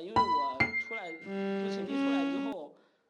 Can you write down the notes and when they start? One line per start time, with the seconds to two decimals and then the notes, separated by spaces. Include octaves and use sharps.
0.16 B5
0.60 C7
1.26 G3
1.91 C#4